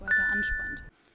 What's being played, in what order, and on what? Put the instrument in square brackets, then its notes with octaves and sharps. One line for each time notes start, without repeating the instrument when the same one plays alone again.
[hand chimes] F#6 A6